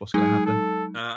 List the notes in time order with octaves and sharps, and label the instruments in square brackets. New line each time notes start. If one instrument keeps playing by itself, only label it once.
[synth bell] F#3 G#3 D#4 [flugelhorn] G#4
[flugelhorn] A4